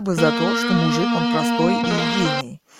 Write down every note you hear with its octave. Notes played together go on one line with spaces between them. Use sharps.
A#3
A#3
G#3
A#3
C4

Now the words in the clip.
бы за то, что мужик он простой и идейный.